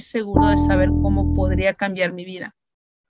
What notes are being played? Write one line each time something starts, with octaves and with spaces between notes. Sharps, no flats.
E1 C#4 D4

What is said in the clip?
seguro de saber cómo podría cambiar mi vida.